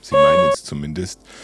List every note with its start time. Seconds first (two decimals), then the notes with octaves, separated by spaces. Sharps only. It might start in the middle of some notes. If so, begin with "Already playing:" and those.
0.13 C#5